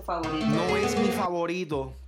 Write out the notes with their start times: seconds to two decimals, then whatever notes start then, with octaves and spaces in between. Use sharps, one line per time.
0.23 D#3
0.41 A3
0.53 D3
0.69 G#4
0.83 B3
0.97 A#3
1.12 F#2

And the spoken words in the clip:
favorito. No es mi favorito,